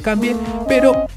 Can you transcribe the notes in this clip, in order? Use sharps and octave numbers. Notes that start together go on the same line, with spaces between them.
A3 A#3
C4 C#4 D#5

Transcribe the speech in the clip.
cambie, pero